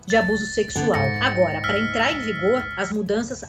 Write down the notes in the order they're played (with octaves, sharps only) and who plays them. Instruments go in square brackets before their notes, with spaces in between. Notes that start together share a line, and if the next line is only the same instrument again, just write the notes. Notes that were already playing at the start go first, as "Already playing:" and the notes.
[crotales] A6
[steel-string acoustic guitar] D3 B3
[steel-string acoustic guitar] G#2 [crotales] A#6 C#7
[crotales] E6 F6 B6